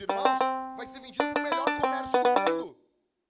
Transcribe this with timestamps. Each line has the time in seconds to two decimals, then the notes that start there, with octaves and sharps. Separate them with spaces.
0.09 G3
0.25 C4
0.41 C4
1.20 D4
1.36 D4
1.52 E4
1.67 D4
1.83 C4
2.14 B3
2.25 B3
2.36 G3
2.46 E3